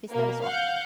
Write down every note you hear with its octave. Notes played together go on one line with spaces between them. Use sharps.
B2 A#3
F5 F#5 G6